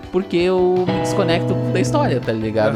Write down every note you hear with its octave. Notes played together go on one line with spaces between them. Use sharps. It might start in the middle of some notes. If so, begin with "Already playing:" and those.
B2 D#4 B4 E5 G#5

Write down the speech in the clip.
Porque eu me desconecto da história, tá ligado?